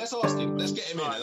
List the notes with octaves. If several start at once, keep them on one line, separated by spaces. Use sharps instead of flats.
G2 D3 G3 C#5